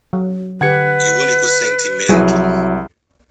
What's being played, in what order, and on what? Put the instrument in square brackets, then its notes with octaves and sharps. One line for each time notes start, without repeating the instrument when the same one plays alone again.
[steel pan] F#3
[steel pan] D3 G4 [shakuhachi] B4 [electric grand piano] F#5 G#6 C#7
[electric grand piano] C2 [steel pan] F3 G#4 [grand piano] F#3 E4